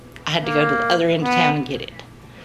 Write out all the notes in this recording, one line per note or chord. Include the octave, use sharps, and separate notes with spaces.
A#3
B3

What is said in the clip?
I had to go to the other end of town and get it.